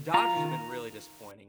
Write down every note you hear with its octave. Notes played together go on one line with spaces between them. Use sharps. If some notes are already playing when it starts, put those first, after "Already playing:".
F4 A#5
D#3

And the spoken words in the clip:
Dodgers have been really disappointing